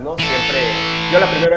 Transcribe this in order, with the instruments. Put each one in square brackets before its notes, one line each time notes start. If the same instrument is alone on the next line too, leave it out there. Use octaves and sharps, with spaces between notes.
[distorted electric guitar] E3 A4